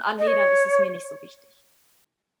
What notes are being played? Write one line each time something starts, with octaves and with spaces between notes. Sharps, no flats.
D#5
C#5